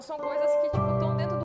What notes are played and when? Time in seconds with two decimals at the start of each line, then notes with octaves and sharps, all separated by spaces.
0.19 D4 C5
0.73 G2 B2 G3 G4 E5 D6